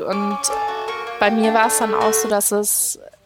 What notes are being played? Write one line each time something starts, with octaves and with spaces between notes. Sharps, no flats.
C#4 D6
C#4
A4 D6
F#4
A#3 C#6
A#3
G4
D4
A3
A3
F#4 C6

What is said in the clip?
Und bei mir war es dann auch so, dass es